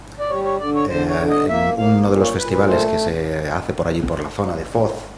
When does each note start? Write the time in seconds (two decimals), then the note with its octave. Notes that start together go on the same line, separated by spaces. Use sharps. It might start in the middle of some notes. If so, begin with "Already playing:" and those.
0.20 D5
0.30 G3 C#5
0.45 C#5
0.60 D3 D5
0.75 C#5
0.89 D3 C5
1.09 C#5
1.19 D3
1.30 D#5
1.49 A#3 E5
1.78 A#3 F5
2.08 A#2
2.23 C#5
2.37 A#2 B4
2.52 B4
2.67 A3 C5